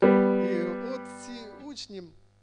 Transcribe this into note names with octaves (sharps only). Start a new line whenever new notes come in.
G3 B3